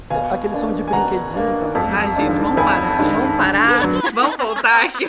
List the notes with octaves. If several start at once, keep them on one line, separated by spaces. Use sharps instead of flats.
B2 F5 G#5
A#3 D4
G#5
B2 F#5 A#5
A#3 D4
F2
D#3 G#3 D4
F2 G#5 B5
D#3 G#3 D4
D3
F#3 B3 D4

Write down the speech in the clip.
É, Aquele som de brinquedinho também. Ai, gente, vamos parar, vamos parar, vamos voltar aqui.